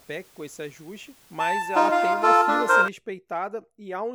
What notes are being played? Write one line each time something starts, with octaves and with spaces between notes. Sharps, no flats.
A5
D#4 F4
F4 F5
F4 A4
D4
A#4 C5